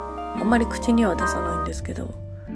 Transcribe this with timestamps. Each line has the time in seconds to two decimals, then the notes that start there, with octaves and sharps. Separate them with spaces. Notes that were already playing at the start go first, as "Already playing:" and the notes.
Already playing: G#3 A#3 F4 A#4 C5 D5 F5
0.08 D#4
0.46 G3
0.82 A#3 D#4
1.19 G3 C5 D#5